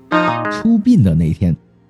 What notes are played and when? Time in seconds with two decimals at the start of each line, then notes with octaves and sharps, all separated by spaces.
0.12 F3 D#4
0.28 A#2
0.45 G#3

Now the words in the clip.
出殡的那天，